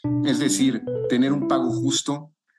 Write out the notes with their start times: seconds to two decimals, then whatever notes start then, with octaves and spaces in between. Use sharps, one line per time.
0.04 B2 D4
0.32 D4
0.46 G3
0.59 B3
0.87 B2 B4
0.95 A4
1.04 B4
1.28 G3
1.42 E4
1.69 B2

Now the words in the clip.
Es decir, tener un pago justo,